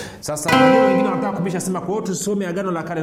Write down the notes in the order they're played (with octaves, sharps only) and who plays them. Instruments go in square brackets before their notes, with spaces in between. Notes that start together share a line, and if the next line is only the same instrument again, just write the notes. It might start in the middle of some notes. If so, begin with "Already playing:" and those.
[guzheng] C4 B4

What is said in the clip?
Sasa najua wengine wanataka kubisha sema kwa tusome agano la kale.